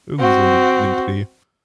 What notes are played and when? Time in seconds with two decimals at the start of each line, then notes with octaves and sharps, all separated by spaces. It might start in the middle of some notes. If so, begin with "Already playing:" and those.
0.19 C4 F#4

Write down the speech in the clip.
Irgendwie so in dem, in dem Dreh.